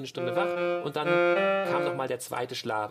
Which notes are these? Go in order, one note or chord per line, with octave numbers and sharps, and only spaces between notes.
F3
F3
F3
F3
G3
F3